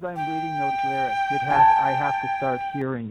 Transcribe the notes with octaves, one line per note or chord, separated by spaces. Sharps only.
G5
G#5 A5